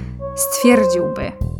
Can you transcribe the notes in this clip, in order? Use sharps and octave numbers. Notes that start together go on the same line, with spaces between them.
C#5
C5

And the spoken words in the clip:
Stwierdziłby.